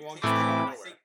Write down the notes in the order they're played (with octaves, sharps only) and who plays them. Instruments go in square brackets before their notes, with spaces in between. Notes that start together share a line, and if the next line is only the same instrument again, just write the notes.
[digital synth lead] A2 [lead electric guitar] E3 A3 [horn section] C4 B5 [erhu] D6